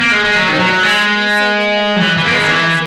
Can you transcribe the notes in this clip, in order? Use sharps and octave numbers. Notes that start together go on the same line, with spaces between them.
A#3
G#3
G#3
F#3
D#3
F#3
G#3
F#3
E3
E3
A#3
G#3
D#3
E3